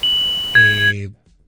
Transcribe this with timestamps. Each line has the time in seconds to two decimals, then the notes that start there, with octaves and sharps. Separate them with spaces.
0.03 F#7
0.55 G#6